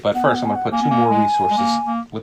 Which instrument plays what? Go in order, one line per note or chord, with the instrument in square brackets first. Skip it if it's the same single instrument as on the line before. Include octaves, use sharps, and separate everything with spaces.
[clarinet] B3 [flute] F#5
[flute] G#5
F#5
G#5
F#5
[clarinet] A#3 [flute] G#5
[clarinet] B3
A#3
G#3
G#3
A#3
A#3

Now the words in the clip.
But first, I'm going to put two more resources with